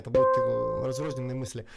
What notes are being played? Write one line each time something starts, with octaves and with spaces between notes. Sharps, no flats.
C5